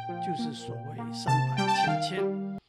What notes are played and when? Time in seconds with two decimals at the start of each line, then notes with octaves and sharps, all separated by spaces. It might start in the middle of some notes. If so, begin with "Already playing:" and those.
Already playing: A#2 G5
0.09 F3
0.39 A#3
0.68 A#2
0.98 A#3
1.27 C3 A5
1.57 G3 G5
1.68 A5
1.78 G5
1.87 D#3 F5
2.17 G3